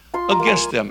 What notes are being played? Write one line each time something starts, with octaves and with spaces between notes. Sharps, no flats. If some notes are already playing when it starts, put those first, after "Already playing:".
F4 C6
A#5
A#3
G#5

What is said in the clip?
against them.